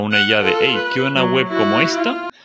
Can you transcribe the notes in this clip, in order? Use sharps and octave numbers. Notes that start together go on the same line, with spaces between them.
F#5
F4 A4
B4
F#3
E4 F#4
F4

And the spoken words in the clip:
una IA de, hey, quiero una web como esta,